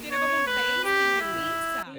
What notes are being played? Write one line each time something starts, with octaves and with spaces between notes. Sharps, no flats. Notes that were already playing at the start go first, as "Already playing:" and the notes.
C#5
B4
G4
E4